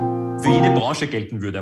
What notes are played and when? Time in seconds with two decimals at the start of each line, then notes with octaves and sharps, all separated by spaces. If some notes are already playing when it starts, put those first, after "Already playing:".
Already playing: A#2 F3 C4 G5
0.46 C3 F3 A#3 A#5
0.60 G5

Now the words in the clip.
für jede Branche gelten würde.